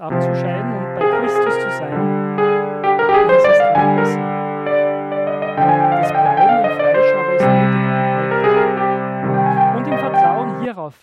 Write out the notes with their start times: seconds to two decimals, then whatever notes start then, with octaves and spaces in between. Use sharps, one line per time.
0.10 C3 F3
1.01 G#4
1.13 A#4
1.24 G#4
1.36 G#4
1.46 A#4
1.92 D3 G3
2.38 G#4
2.84 G4
2.99 A#4
3.09 G4
3.14 G#4
3.29 C5
3.44 D5
3.60 F5
3.75 D3 G3 G#5
3.98 A#4
4.66 D5
5.12 D5
5.27 D#5
5.42 D#5
5.57 D3 F3 G5
5.69 G#5
5.80 G5
5.92 F5
6.03 D#5
6.15 G5
6.26 G#5
6.37 G5
6.49 F5
6.64 D#5
6.79 D5
6.94 C5
7.40 C3 G3
8.31 A#4
8.44 G#4
8.57 A#4
8.77 G4
9.23 C3 D#3 G3
9.34 G5
9.46 G#5
9.57 G5
9.92 D#5
10.14 G5